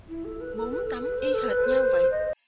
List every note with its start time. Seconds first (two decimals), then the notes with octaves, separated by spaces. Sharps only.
0.09 E4
0.25 A4
0.41 B4
0.56 A4
0.72 B4
0.87 A4
1.03 B4
1.18 C5
1.34 A4
1.49 B4
1.64 C5
2.11 D#5